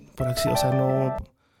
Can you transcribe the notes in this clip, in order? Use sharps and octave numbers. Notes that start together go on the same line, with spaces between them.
E5
E5
A5
D5 G5
D5 G5
E5
E5